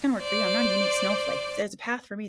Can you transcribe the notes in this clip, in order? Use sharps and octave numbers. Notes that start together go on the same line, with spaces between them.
C5 D5